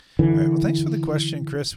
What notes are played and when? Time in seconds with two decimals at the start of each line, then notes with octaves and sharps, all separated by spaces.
0.19 D3 E3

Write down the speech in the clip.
All right. Well, thanks for the question, Chris.